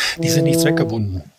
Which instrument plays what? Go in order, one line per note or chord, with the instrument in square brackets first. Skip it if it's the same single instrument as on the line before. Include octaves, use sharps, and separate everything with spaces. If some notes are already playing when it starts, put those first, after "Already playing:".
[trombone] E3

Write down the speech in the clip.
die sind nicht zweckgebunden